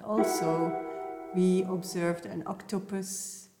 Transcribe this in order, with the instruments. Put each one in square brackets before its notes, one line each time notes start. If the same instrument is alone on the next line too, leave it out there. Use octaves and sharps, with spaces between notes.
[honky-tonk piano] E4 F#4 G4 A#4 E5 F#5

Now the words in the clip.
also we observed an octopus